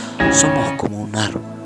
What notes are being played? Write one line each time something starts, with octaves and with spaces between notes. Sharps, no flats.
A1 D2 G#2 C#3 C#4 G#6 A#6